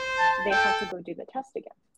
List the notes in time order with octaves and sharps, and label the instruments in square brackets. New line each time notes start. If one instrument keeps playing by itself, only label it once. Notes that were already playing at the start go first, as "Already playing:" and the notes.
Already playing: [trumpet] C5
[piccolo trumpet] A5
[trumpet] A4 [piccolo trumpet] G5